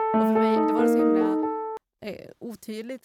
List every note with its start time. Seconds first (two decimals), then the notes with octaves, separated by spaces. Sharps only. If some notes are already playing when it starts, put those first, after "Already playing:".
Already playing: A4
0.14 A3
0.35 A4
0.56 D#4
0.78 A#3
0.99 D#4
1.21 A4
1.43 A4